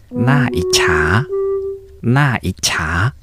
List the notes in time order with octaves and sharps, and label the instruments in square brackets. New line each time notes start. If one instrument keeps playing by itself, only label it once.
[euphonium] B3
F#4
G4